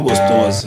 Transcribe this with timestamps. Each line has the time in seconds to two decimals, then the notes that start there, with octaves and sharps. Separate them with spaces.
0.08 G2